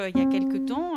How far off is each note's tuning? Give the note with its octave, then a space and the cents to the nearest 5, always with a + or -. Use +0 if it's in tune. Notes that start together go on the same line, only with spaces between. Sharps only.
C4 +45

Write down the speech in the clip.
il y a quelque temps,